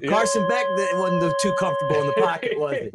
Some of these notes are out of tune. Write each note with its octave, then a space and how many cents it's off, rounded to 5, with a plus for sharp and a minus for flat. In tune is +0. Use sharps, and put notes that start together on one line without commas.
C#5 +0 C6 +5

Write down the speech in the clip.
Yeah. Carson Beck wasn't too comfortable in the pocket, was it?